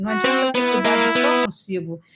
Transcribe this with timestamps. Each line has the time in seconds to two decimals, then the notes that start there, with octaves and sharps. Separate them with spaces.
0.09 F#4
0.24 C4
0.54 B3 E4
0.85 A#3
1.16 B3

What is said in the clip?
Não adianta ter cuidado só consigo.